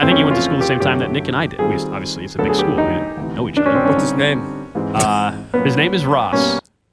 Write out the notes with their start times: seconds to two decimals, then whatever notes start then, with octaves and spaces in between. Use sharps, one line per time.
0.02 F2 C#3 E3 A3 C4
0.11 C#4
0.31 F4
0.61 G4
0.80 F#2 D3 F#3 A3 G4
1.59 D#3 G3 C4 F4 G#4 A4
2.38 D2 D3 F#3 B3 D4 A4
2.49 G#4
2.59 G4
2.78 D#4
3.17 D2 C3 E3
3.57 D4
3.66 C#4
3.75 C4
3.85 C#4
3.96 D3 G3 C4 D#4 G4
4.75 G#2 E3 G#3 C4
5.54 A#2 F#3 A#3 B3 C#4
6.33 B2 G3 A#3 C#4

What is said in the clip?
I think he went to school the same time that Nick and I did. We just, obviously it's a big school. We didn't know each other. What's his name? Uh, his name is Ross.